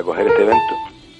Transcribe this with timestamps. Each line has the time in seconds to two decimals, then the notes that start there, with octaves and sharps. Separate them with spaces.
0.17 A4
0.29 A#4
0.40 G#4
0.52 A5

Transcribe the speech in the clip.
acoger este evento.